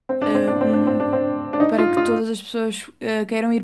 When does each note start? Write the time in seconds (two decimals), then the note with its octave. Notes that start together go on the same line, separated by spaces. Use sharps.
0.09 C4
0.22 D4
0.35 C4
0.48 D4
0.61 C4
0.73 D4
0.87 C4
1.00 D4
1.13 C4
1.53 D4
1.60 D#4
1.78 F4
1.97 F4